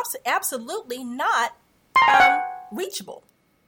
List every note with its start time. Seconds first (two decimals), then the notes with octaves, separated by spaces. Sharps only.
1.96 C6
2.02 A#5
2.08 G#5
2.14 G5
2.20 F#5